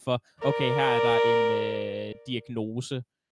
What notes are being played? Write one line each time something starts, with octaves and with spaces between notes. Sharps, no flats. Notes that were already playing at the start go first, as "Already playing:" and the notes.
A#4 D5